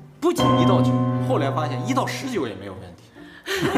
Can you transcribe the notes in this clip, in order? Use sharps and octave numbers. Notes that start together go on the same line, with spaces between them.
B2 C4 C6 G7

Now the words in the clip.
不仅一到九，后来发现一到十九也没有问题。